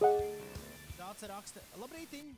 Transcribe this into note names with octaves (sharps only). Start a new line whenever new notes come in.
G#4 D#5 F#5